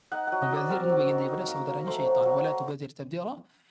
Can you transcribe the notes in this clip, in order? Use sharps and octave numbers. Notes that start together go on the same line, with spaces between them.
D#4 F#5
F#3 F#5
D#5
F#3 D5
C4 A#4
F#3
D#4
D#4
A#3
A#3
A3 C5
F#3
F#3
F#3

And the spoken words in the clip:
mubazir ini bagian daripada saudaranya syaitan. Wala tubazir tabdira.